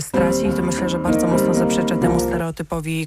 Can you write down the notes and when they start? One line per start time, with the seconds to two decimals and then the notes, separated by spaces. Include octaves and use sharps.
0.14 D#2 G3 C4
0.45 D#2
0.77 D#3
1.07 D#3 A#3 D#4
1.31 G3 C4
1.40 D#3
1.54 A#3 D#4
1.71 D#3
2.01 C2 F3 A#3